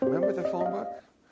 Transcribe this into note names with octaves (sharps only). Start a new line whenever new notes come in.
C4 G4 C5
D5
D#5
D#5
F5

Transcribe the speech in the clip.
Remember the phone book?